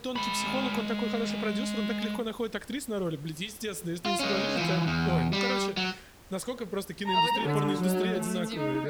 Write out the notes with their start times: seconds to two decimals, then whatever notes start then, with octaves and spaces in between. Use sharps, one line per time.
0.16 G#3 B5
4.06 F4
4.19 G#3 C#4
4.56 E3 F3
4.87 E2
5.33 G3
5.77 F#3
7.07 A#5
7.43 D3
7.81 F#3
8.19 A3
8.56 D#4